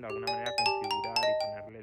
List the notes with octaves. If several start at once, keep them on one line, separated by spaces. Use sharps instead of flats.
G4
D5 G#5
D5
G#5
G4 A5
G5
A#5
G5
A5
D#5
G5